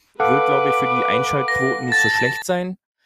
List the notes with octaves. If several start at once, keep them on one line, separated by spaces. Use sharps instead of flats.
A4 B4 F5 F#5 D6
A#6
A5 A6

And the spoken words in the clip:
wird, glaube ich, für die Einschaltquoten nicht so schlecht sein.